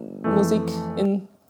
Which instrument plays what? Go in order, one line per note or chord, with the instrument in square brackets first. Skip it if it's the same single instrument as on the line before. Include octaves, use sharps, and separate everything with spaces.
[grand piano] F2 E3 A3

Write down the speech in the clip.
Musik in